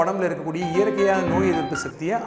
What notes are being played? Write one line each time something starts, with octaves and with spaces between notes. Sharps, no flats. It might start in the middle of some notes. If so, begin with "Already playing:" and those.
G5
C4
C#5
C4
A1
G5
F6